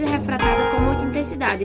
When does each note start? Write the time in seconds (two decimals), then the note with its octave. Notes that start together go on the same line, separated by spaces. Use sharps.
0.05 G#2
0.39 C4 G#4 A#4
0.77 B2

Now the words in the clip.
é refratada com muita intensidade,